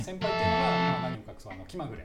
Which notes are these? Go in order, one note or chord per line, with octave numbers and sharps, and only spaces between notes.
F3 A4 E5